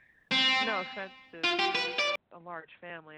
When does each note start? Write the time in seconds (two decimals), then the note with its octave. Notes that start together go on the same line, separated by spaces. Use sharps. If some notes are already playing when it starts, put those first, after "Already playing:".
0.31 C4
1.44 F4
1.59 G4
1.75 B4
1.99 D5